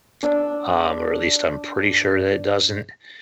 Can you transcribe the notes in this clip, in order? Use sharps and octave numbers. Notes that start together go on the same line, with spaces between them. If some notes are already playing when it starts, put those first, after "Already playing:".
D4 E6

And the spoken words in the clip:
um, or at least I'm pretty sure that it doesn't.